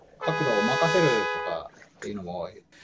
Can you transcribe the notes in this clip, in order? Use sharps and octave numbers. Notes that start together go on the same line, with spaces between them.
G#4 B4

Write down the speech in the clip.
書くのを任せるとかっていうのも、